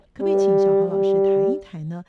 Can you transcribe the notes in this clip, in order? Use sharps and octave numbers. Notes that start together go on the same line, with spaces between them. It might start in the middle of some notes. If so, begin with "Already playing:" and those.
G3
G3